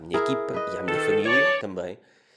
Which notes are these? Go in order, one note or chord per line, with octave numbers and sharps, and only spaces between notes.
E4 G#4 A#4
B4 D#5
D#3 A4
C#5 D5 A5